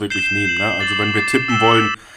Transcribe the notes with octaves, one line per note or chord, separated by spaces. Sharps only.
G6 C7 E7 G7
G6 C7 F#7
D6 A6 C7 F#7
D6 A6 C7
E6 B6 E7 G7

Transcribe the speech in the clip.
wirklich nehmen. Ne? Also wenn wir tippen wollen,